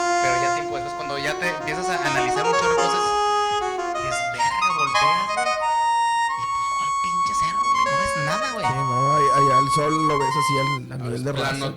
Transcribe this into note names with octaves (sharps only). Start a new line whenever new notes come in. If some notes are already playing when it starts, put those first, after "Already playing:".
Already playing: F4
F4
F#4
D#4
F4
F#4
F#4
F4
D#4
F#4
F#4
G#4
A#4
C#5
A#4
C#4 F4 G#4
F#4
F4
D#5
F5
A#5
C6
D#6
C#6
D#6
C#6
D#5 G#5 C6
D#5
F#5
D#5
A#5
C#6
C#6
C6
C#5
D#5
D#5
F#5 A#5 C#6
C#6
C6
A#5
C6